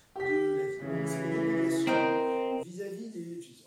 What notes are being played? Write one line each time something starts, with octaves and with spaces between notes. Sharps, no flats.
G4 B6
C#3 E3
C4 A#4 D#5 G5